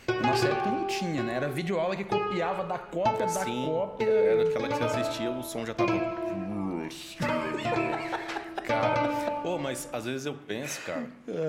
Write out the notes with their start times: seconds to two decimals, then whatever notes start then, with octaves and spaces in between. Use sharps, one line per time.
0.08 F#4
0.24 G#4
0.33 G4
0.42 F#4
0.51 G4
1.18 F#4
2.12 G#4
3.05 A4
4.00 A4
4.59 C#4
4.71 D4
4.82 D#4
4.94 E4
5.79 F4
5.88 E4
7.22 D4
7.28 D#4
7.65 F4
7.76 E4
8.69 D4
8.83 D#4
8.96 D4